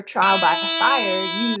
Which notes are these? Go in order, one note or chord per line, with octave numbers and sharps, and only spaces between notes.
E4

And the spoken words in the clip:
trial by fire, you